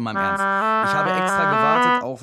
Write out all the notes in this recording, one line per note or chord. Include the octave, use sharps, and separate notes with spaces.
G3
G3
A3
G3
F#3
G3
A3
B3